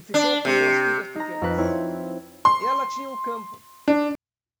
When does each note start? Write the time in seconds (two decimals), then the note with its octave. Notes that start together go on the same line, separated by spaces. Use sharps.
0.14 D4
0.45 C3
1.15 D#4 A#5
1.42 F2 B4
1.58 C4 E4 C#5
2.45 C6
3.88 D4